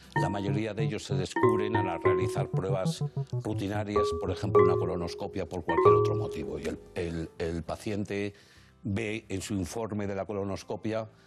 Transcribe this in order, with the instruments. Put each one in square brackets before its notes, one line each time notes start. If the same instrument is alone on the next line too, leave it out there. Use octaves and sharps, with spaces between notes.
[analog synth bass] D3 [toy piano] E4
[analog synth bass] C#3
D3
C#3
[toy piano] E4
[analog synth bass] A2 [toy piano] F#4
[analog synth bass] G#2 [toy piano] E4
[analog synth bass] G#2 [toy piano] F#4
[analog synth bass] A2
C#3
D3
C#3
E3
D3
C#3
B2
A2
G#2
[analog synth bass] E2 [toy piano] G#4
[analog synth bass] E2
F#2
A2
[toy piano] G#4
F#4
E4
F#4
[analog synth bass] A2 [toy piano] G#4